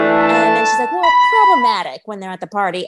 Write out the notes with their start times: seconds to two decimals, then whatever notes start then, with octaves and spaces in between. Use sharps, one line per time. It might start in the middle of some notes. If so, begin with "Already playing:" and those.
Already playing: E3 A3 D4
0.20 A5
1.04 B5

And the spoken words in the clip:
And then she's like, well, problematic when they're at the party.